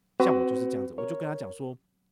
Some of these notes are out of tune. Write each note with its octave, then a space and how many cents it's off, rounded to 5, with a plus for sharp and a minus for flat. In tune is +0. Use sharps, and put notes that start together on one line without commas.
C4 -5 F#4 +25 B4 +30
A#4 +0 C#5 +0